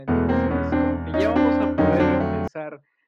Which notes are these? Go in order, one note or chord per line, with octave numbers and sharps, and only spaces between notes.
E2 B2 G#3 A3 B3
A#3 C4
B3 C#4
C4 D4
C#4 D#4
C4 D4
F2 D3 F#3 C#4 D#4
C4 D4
A3